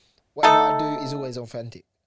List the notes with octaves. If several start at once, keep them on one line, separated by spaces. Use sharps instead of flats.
A3 D#4 A4